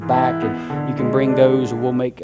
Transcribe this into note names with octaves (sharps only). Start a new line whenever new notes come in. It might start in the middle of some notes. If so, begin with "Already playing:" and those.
Already playing: G#2 E3
E4
B3
D3
G#3
D4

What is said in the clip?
back, and you can bring those, or we'll make